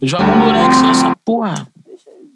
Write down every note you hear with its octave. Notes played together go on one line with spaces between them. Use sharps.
D2 G3
F3 C4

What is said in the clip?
Joga um durex nessa porra.